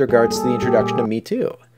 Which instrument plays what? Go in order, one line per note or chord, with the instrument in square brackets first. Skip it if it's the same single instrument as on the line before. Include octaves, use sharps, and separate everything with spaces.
[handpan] G3 G#4
A#3 A4
G#4
G3
A#2 G4
A#3 G#4